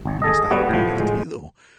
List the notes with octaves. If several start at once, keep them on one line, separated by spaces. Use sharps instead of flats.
G#1
G#4 A4 D#5
G3 B3 F#4
A2 F3
G#3